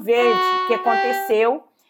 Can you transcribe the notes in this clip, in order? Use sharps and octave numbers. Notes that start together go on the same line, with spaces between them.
F#4
G4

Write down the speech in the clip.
verde que aconteceu